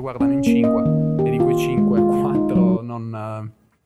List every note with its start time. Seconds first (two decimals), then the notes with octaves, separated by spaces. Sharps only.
0.20 C#4
0.47 A#3
0.64 D#5
0.86 D#3
1.19 G4
1.40 F4
1.77 G#3
1.97 F4
2.35 D#4
2.55 F#3